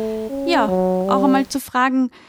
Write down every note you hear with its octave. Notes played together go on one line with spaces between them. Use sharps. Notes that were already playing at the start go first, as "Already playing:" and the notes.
Already playing: A3
C#4
F#3
G3